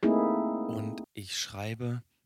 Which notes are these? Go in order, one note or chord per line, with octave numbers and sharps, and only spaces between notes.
A3 A#3 C4 D#4 E4 G#4